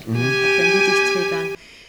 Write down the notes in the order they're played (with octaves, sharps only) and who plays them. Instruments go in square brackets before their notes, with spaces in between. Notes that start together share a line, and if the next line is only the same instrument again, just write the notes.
[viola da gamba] G4 [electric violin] G#5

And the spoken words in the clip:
Mhm. Auch wenn die dich triggern,